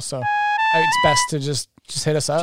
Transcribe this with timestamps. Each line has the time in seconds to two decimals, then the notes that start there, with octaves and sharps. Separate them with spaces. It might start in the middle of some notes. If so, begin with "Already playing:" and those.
0.23 G#5
0.58 A5
0.92 B5